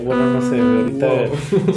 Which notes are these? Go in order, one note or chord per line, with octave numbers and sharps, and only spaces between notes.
B3
B3